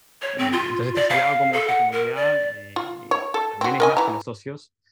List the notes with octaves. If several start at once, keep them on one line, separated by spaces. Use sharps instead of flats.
C#5
C4
F4
D5
F5
A4
F#5
A#4
D5
F4
C#5
A4
C4 F#4
A#4 D#5 G#5
E3 A#5